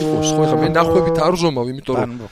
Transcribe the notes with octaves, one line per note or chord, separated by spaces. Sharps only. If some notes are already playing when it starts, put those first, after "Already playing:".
Already playing: D#3
E3